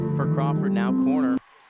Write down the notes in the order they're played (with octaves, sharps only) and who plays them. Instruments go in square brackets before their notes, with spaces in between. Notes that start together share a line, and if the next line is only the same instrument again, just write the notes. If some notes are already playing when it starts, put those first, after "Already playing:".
Already playing: [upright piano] G2 F3 A3 [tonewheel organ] D3
[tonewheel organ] D#3
G3
C4